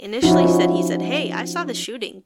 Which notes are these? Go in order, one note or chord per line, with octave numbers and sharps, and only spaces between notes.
F3 C#4 D#4 E4 F#4